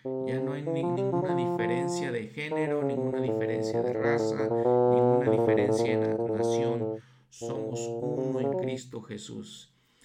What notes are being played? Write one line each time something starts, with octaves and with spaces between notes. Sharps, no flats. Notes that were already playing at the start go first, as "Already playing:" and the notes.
C3
E3
F3
G3
F3
F#3
F3
F3
D#3
D3
C#3
C3
C3
A2
A#2
B2
A2
A#2
A2
A2
A#2
B2
A2
A#2
A2
G#2
A2
A#2
A2
A#2
A2
A#2
A2
A#2
A2
A#2
B2
C3
C3
C#3
F#3
C3